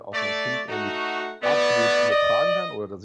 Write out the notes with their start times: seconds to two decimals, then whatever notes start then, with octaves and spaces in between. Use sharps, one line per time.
0.14 A3 D5
0.69 A3 D#4 F#4
1.42 B2 A3 B3 D5
2.10 D#5